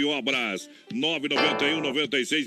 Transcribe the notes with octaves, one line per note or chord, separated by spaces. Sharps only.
B1 A2 E3 C5 D5